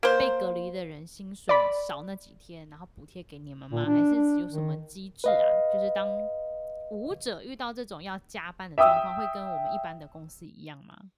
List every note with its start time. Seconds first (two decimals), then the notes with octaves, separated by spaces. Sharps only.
0.03 A#3 C5
1.49 D5 B5
3.71 A#2
3.86 D4
4.15 D4
4.51 D#3
5.24 B4 D#5 F5
8.78 E5 G5 D#6 E6